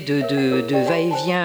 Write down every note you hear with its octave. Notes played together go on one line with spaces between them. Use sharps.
A#4 C#5 E5
F#5
E4 G#4 A#4 C#5
G4 D5 G5
C#5 F#5 G#5 C6
C5 G#5 A5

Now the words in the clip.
de, de, de va-et-vient,